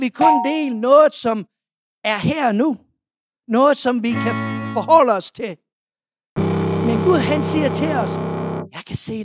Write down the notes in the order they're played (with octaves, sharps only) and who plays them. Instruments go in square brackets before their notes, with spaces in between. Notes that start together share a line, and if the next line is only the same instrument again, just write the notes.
[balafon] F#5 A#5
[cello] A2 C#4
[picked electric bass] G2 E3 G3